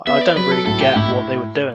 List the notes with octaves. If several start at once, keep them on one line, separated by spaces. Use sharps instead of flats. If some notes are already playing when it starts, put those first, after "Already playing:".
B3 E5
D5
F#3 B4
A4
A2 A4
G4
A2 E4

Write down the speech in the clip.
I don't really get what they were doing.